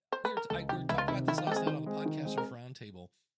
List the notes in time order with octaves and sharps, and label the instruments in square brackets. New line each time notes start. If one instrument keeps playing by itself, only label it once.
[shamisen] C5
B4
A#4
[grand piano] C#2 [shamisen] A4
[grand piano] C3 [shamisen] G4
[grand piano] D#3
[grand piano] C#2 [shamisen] E4
[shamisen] F4
[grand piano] C3 D#3 [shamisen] E4
[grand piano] D#3 [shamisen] E4
[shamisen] F4
[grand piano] G#3 C4 [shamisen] G4 A4
[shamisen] G#4
[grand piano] D#3 [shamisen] C5
[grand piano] G#3 C4
D#3
G#3 C4
[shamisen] A#4